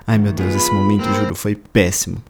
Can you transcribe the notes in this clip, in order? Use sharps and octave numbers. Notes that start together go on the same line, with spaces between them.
D2 D#3
G#3 B3 F4
B5
A#3 C4